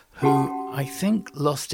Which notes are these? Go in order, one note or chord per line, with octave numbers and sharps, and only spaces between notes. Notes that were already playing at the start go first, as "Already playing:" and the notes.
C#4 F#4 G4 F#5 A5 C6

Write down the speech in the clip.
who I think lost